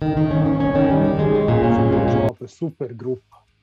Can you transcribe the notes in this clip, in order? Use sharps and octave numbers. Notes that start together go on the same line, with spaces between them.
D#3
D#3
C#4
C#4
C#4
D#3
G3
D#3
G#3
C#4
A#2
C#4
G#3
A#2
C#4